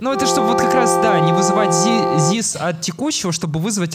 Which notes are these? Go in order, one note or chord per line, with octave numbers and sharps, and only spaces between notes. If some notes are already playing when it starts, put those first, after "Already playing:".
F3 G4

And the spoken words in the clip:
Ну, это чтобы вот как раз, да, не вызывать зи- ZIS от текущего, чтобы вызвать